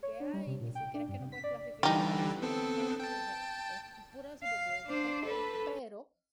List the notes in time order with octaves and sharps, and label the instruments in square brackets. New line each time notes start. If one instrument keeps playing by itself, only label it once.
[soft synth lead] C#5
D4
G3
C3
A#2
G5
D4
G2
C3
B6
D5
[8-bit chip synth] D3 E3 G3 [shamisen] D#4 G4
[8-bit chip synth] B3 C4 A4
G5 A5
[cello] F5
D4 C5
A4 B4